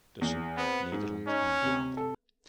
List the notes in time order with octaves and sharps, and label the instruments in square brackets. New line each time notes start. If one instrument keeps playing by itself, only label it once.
[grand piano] E2
[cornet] B3 [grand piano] C4
[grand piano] G#2
[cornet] C#4 [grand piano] D#4
[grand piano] C3
A4